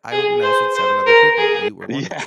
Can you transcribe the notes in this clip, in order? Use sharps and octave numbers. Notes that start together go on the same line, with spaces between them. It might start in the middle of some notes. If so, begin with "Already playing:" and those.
G#4
C5
C5
A#4
G#4